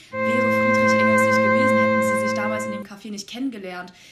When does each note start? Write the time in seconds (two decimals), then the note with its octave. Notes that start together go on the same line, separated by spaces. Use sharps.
0.14 A2 C5